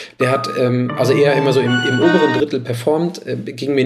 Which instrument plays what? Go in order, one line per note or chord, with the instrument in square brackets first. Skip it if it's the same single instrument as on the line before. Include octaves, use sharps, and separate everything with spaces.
[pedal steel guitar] D#6
D3 D#3 D5
[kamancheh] A5
[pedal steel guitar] F#4 [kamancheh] F#6
[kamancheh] D#4 A#5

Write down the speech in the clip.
Der hat ähm, also eher immer so im, im oberen Drittel performt, äh, ging mir